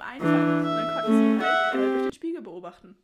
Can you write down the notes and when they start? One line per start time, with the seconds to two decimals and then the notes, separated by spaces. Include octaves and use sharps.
0.21 E3 D4
0.63 E5
1.05 A3 C#4
1.43 E5 F#5
1.75 C4 G4